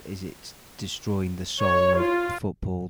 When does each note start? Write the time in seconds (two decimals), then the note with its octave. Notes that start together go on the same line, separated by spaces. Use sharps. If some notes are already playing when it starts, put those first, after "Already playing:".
1.62 C#5
1.98 F4